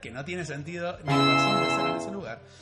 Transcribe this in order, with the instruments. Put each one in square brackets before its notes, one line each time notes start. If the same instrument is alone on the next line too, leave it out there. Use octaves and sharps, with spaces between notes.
[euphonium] E2 [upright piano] C#3 [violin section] C6 E6